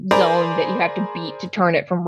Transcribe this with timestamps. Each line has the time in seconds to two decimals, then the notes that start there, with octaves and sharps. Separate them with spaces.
0.11 G#4 A#4 C5 D5 A#5 B5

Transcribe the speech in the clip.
zone that you have to beat to turn it from